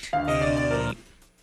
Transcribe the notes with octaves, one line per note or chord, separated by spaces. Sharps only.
D2 F5
D#5
D3 D5
D5
F3 A#4